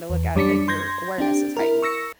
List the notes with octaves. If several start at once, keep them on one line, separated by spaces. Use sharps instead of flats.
E2
F#2 G3 D4 B6 C#7
C6 G6 G#6 A#6
C4 D4 G4
E4 A#4
C#6 E6 A#6 C#7